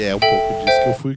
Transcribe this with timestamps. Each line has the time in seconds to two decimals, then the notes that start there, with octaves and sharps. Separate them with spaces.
0.22 A4 E5 G5
0.67 C5 E5 G5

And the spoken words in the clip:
é um pouco disso que eu fui,